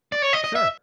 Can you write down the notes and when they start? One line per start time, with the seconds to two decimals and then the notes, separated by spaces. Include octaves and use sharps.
0.12 D5
0.22 C#5
0.33 D#5
0.44 D#5
0.56 E5